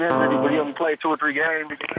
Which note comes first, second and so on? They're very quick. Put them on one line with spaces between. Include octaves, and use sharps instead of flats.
C3 A3 A2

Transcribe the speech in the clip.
injured, but he only played two or three games.